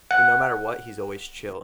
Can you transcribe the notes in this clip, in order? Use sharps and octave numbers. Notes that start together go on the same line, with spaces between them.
F#5